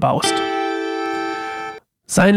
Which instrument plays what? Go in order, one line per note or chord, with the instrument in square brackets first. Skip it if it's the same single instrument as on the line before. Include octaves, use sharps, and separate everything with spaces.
[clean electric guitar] E4 G4 [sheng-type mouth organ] A4 G5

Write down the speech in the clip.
baust. Sein